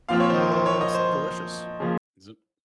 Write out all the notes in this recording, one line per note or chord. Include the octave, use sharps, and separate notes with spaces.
A#2 F3 C4 F4 F5
C#5
C5
A#4
C5
C#5
D#5
C5
C#3 F3 A#3